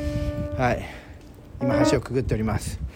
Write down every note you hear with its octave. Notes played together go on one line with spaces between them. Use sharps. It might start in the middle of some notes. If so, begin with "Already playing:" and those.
Already playing: D4
C#4
D4
D#4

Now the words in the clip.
はい。今橋をくぐっております。